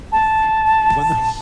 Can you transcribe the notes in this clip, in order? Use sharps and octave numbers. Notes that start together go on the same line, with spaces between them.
A5